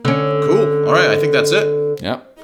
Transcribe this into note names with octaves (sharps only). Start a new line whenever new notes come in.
D3 C#4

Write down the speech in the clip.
cool. All right, I think that's it. Yep.